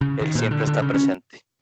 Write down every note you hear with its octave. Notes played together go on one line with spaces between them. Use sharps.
C#3
D#3
A#2
D3
D3
C#3
C#4